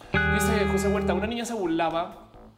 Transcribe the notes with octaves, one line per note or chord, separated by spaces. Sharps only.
D#2 G3 G#4 F#6